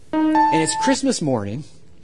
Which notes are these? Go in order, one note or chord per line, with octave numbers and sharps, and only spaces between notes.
D#4
A5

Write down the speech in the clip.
And it's Christmas morning,